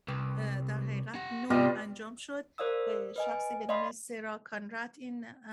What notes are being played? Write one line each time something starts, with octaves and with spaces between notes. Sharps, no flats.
C2 B4 G5
G4 F#5
G#2 C3 G3 B3 F4 D5 D#5
A#4 C5 D5 F5 D#6 E6
B4 D#5 G#5
D5 D#5 F5 B5 C6 D#6